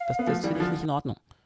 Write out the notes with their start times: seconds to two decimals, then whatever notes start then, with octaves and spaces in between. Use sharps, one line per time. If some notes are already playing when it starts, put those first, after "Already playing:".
Already playing: F5
0.19 B3
0.27 F3 A3
0.44 E3 G3
0.55 E3
0.60 D3 F3